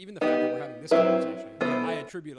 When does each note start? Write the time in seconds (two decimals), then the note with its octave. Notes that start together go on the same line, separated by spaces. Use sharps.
0.21 B3 D#4 G4
0.91 F#3 C4 E4 B4
1.61 E3 B3 E4 A4 C5